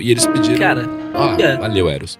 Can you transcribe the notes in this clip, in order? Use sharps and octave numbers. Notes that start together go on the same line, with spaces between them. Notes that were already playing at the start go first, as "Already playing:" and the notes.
E4
D#4
F4
E4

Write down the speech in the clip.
E eles pediram. Cara, ah, é. valeu, Eros.